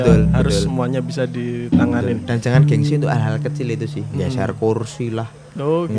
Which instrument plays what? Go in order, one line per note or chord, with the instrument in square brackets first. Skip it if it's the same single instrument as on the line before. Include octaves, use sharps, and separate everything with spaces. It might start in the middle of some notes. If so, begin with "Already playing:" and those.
[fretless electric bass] C2 B2 G3 [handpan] E3
[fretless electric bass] F#2 F#3 B3 D4
[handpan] D3